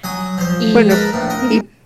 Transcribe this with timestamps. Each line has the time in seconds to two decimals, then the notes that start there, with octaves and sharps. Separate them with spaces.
0.04 F#3 G#5 D#6
0.38 F3 C5
0.90 A#4 B4 D#5 A5 B5
1.13 A#1 A2
1.30 A#4 D#5